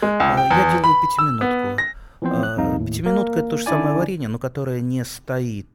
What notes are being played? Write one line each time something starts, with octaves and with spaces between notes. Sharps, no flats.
G#3
C#2
G5
E2
B5
E6
B3
A#6
E3 F3 B3 C4 C5
F#6
C2 F2 C3 D#4 F5
D#2 A2
A#3 A#4
D3 C#4 D4 E4 D5 G#5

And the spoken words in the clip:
А я делаю пятиминутку. А, пятиминутка это то же самое варенье, но которое не стоит.